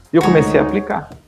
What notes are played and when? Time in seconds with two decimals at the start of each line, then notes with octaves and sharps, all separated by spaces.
0.21 D2 G#2 G#3 D#4 F#4 C#5